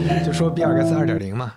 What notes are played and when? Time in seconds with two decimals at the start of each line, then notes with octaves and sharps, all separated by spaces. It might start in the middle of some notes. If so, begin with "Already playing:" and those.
Already playing: E2 D3 F3
0.09 F5
0.60 A2 E3 E5